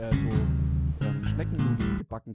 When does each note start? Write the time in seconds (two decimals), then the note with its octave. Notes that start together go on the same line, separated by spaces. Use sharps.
0.11 G1 C#2 C3 C#4
0.33 D2 C3 D#3 F#3
1.01 C#3 G#3
1.23 G#1 G#2
1.58 A#2 D3 G#3
1.79 A1 D2 G3